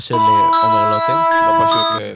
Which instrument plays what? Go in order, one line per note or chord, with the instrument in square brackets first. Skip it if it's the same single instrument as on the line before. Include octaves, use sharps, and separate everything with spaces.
[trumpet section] E4 [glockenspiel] B5
[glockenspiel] E6
E6
G#6
D#6